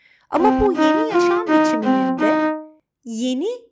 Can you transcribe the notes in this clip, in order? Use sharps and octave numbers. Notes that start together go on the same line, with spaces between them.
C4
D#4
F4
D#4
C4
D#4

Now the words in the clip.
Ama bu yeni yaşam biçiminin de yeni